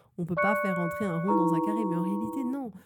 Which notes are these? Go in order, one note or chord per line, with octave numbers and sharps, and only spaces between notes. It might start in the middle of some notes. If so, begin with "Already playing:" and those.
D5 C#6 F#6 C#7
D#4 E4 B4 A#5 C#6